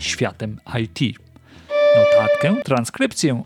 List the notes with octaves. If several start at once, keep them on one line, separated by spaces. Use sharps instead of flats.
D5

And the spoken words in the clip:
światem IT. Notatkę, transkrypcję